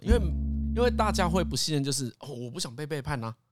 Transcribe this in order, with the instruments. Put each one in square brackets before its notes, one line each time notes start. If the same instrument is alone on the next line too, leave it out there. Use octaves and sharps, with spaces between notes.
[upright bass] C#2 A3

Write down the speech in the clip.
因为因为大家会不信任，就是哦我不想被背叛呐。